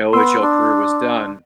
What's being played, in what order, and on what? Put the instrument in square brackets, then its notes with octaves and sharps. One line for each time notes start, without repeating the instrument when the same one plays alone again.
[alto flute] B3 [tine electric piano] C6 E6
[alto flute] D4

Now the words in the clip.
OHL career was done